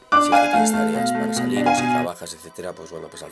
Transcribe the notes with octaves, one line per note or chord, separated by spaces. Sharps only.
D4 D6 F#6
D4 F5 G#5
A3 F5
A3
B2
A3
B2
D4
F5 G#5
B2